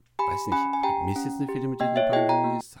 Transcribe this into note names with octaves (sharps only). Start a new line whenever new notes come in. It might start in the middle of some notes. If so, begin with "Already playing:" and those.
G4 G#5 B5
C#4 G#5 B5
G#5
G4 G5 A#5
C#4
G4
A#3 D#5 G5
C#5 E5
E4 G#4 D#5 G5
G5 A#5
A#3